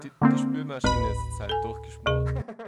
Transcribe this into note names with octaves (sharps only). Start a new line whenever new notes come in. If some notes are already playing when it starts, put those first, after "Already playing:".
D3 A#3 C4
G#1 D2 A2 B4 B5
A4 G#5
D2 C3 G#4